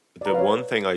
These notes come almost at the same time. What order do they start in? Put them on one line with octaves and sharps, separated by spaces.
D5 A#5 B4 F5 C#5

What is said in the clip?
the one thing I